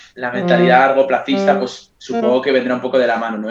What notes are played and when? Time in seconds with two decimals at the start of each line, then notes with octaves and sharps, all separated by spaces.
0.35 G3
0.41 F3
1.32 G3
2.13 A#3
2.22 A3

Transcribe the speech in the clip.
la mentalidad largo placista, pues supongo que vendrá un poco de la mano, ¿no?